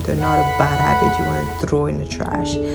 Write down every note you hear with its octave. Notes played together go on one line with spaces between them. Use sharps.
F#5 B5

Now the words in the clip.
They're not a bad habit you want to throw in the trash.